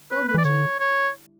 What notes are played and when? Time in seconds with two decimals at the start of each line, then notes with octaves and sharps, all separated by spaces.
0.11 B4
0.28 B4
0.34 E3 D5
0.45 D3 C#5
0.80 C#5